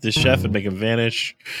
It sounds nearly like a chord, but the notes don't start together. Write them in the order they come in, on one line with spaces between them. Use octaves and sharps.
D#3 B2 F#2